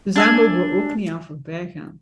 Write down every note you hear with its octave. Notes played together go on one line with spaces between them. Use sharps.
D4 E5 G#5